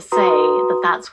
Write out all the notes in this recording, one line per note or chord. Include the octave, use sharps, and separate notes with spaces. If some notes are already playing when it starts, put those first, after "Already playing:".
F#4 B4 A#5 C6 D#6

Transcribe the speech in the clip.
say that that's